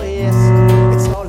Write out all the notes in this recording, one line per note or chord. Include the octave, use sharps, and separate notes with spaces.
A#2 F#3